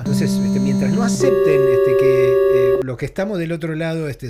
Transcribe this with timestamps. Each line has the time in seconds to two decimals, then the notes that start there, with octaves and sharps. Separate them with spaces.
0.06 C3 G3
1.20 F#4 G4 C#5